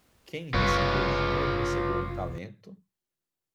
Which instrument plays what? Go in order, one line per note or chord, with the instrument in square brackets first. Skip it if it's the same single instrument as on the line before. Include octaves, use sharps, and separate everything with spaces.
[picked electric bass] F#1 C2 [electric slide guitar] F4 B4 C#5